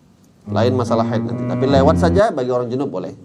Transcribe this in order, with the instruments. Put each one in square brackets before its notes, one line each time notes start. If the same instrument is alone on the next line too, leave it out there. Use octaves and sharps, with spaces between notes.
[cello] G#2
A#2
B2
[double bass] F2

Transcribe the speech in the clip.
Lain masalah haid nanti. Tapi lewat saja bagi orang junub boleh.